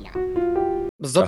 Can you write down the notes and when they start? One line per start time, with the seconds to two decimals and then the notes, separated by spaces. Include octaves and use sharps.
0.15 F#4
0.36 F4
0.56 G4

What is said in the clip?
العقد. بالظبط